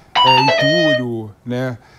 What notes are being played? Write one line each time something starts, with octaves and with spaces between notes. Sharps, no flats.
B5
A#5
A5
E5
D#5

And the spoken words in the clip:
é, entulho, né?